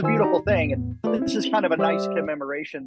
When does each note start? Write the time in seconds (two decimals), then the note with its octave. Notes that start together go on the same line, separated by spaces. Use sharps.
0.03 D#3 F4 C5 G#5 E6
0.24 D#4 F#4 G4 D5 A#5
0.46 E2 A2 B3
1.04 A3 F4 G#4 B4 D5
1.19 C4 C#4 E4
1.78 G3 G4 C5 D5 E5 E6